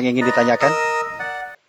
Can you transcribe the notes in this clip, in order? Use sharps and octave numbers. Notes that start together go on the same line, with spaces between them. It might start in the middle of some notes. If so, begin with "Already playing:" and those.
B4 D5 D#5 A#5
A#4 D#5 D#6 E6
D5 F#5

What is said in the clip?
yang ingin ditanyakan?